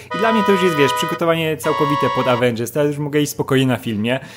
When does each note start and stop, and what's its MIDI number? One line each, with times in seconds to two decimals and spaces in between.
0.11 1.16 71
0.11 1.16 75
0.11 1.16 83
1.64 2.39 73
1.64 2.39 82
1.64 2.39 83
1.64 2.39 85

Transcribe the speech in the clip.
I dla mnie to już jest, wiesz, przygotowanie całkowite pod Avengers. Teraz już mogę iść spokojnie na filmie.